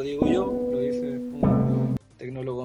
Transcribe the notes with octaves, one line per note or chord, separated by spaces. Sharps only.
B3
C3 G3 A3 B3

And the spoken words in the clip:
digo yo, lo dice un tecnólogo